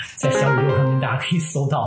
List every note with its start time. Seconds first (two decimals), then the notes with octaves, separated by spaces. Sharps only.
0.23 C4
0.35 G#3
0.46 A#4
0.58 G4
0.69 C5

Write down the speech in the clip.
在小宇宙上面大家可以搜到。